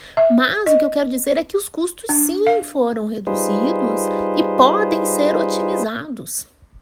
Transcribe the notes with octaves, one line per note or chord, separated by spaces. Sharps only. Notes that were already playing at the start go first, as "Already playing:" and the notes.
E5
D#5
D4
F5
G3 D#4 F4 G#4 B4 C5